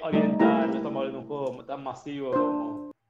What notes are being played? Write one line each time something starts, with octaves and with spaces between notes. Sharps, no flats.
G3 A3 D#4 D5
A3 A#3 E4 G4 A#5
D4 C5